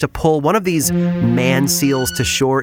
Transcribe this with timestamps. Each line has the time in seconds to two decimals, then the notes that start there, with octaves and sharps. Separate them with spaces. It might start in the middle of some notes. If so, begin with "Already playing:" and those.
0.82 F3
1.80 F#6